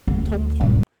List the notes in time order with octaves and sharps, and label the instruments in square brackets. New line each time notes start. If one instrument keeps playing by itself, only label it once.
[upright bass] D2
A#1 G2